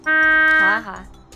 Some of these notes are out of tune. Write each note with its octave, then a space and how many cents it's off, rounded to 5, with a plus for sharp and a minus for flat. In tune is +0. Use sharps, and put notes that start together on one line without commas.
D#4 +15